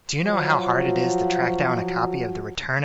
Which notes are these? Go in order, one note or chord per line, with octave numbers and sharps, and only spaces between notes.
F3 F#3 F#4